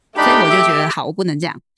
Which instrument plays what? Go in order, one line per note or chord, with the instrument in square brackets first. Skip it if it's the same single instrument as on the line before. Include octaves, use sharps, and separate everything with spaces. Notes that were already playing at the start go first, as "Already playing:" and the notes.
[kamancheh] A3 G4 [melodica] D4 D#4 B5
[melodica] E5